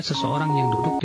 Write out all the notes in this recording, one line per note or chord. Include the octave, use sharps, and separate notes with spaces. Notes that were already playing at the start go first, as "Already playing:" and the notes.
C#4 A#5 C#6
F4 G#4 F#5 A#5
C#4 D#5 F#5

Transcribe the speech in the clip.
seseorang yang duduk di